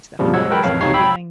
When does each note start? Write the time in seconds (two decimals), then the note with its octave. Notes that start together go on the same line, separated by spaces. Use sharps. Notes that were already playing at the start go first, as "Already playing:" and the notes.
0.19 F2 A#2 C#3 F3 G3
0.34 F#3 G#3 F#5 E6 G#6
0.50 A#4 B4 G5 A5 B5
0.63 A1 F2 C#5 F5 A5
0.81 C#2 C3 D#4 C#5 C7
0.94 G5 B5 E6